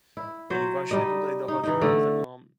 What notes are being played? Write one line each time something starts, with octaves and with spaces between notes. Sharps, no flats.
E4
F#3 C5
G3 D#4 D#5
D#4
E3 D#4
D3 A3